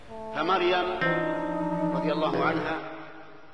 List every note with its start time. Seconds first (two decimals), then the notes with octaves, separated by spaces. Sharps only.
0.10 A3
1.01 E3 F3 C4 D4 D#4
2.33 B1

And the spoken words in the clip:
فمريم رضي الله عنها